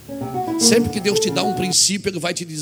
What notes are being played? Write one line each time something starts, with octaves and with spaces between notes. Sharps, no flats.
C#4
C3
F#4
E4
A#3
D3
C3
A4
C#3
F#4
D3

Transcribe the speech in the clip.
Sempre que Deus te dá um princípio, Ele vai te,